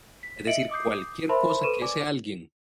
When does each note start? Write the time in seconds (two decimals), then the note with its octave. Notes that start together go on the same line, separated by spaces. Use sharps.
0.23 B6
0.47 D#5 E5 C#7 D7 F#7
0.71 D6 D#6 G6 C7
1.29 A#4 C5 E5 A5 B5 C6
1.63 A4 B4 C#6 D#7 E7
1.81 D5 G#5 D6